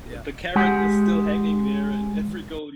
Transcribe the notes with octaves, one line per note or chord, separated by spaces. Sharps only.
G#3 G4 F#5